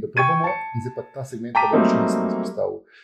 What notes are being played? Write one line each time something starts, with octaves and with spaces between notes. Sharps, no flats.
G5 C#6 G#6 D#7
A5 C#7
G5 A5 A#5 D6 B6 D#7
F#3 G3 A3 A#3 C4 D#4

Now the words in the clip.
da probamo. In zdaj pa ta segment, pa danes še nisem izpostavil,